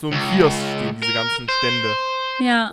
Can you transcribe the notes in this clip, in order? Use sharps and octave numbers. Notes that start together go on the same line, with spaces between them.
C#2
A#4
C5